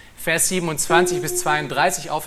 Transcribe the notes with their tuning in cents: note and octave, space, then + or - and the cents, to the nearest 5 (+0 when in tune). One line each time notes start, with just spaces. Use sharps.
F4 +40